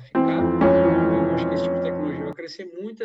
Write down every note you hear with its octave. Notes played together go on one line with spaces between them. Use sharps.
E3 C4
F2
F2 C#4
E3